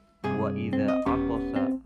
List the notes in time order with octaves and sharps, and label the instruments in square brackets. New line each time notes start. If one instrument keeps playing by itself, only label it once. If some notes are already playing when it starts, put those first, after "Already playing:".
[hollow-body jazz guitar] G2 C3 G#4
[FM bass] C4
[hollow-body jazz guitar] D#5
[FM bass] D#1 [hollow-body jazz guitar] B3 C#4 G4
[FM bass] C4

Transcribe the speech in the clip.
Wa idza atasa